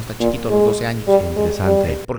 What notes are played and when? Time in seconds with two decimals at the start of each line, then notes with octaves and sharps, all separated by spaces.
0.20 A#2
0.49 G#3
1.08 G3
1.36 G#3
1.65 G3